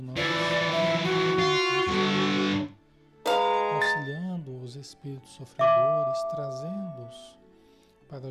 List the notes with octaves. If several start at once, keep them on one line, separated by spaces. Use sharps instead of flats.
E3 F3 D5
E5
F#4
F4
G2 D3
G#3 B4 F5 A#5
A6
E5 D6